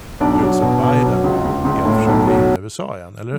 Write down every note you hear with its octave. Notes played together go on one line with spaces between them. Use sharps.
B1 D4 D5
F#3
B2
B2
F#3
C#2
C#2
C#2
A2
B1
F#3